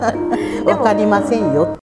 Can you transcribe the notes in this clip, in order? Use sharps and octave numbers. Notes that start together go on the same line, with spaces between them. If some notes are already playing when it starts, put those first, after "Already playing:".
Already playing: G2
D#4 F4
G#4
G#2
A#4
D#4
D5
D#4 D#5
G#2 D5
D#4 D#5
D#5